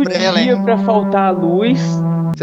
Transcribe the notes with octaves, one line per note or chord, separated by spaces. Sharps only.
F#3
A3
G3
F#3
E3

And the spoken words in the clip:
Umbrella, dia hein? pra faltar a luz. Isso